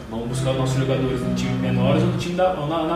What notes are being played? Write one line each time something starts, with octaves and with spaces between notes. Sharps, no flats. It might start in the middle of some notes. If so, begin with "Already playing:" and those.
C3 E3 E5
D#5
B2 F#3